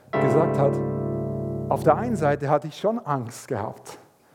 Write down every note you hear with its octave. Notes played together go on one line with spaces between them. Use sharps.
C#2 G#2 G3 A3 F4 E5